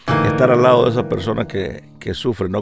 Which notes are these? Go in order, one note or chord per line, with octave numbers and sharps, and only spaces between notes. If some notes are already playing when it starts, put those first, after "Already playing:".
A2 D3 E3 G3 A#3 D#4